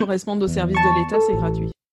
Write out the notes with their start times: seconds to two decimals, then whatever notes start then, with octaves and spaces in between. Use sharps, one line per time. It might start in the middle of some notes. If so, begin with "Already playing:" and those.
0.47 E2
0.75 A5 C#6
1.14 A4
1.33 A1